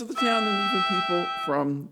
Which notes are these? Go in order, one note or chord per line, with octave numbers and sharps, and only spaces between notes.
E5 G5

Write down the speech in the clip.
of the town and even people from